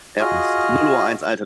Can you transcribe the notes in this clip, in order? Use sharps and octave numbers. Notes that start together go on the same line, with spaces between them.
F4 F#4 G#4 D#5 F6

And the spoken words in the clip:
Ja. Ich wusste es. 0 Uhr 1, Alter.